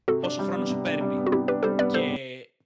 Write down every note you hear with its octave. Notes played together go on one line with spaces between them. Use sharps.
C3 F#4 A4
D4
G3
B3
C3
D4
G3
B3
F#4
C3 E4 G4
D4 G4 B4
G3 A4 C5
B3 B4 D5
C3 A4 C5